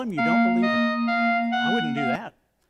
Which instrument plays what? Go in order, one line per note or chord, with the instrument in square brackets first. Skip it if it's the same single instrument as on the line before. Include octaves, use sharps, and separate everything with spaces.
[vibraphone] A#3 [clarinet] F5
[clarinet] D#5
F5
F#5
F5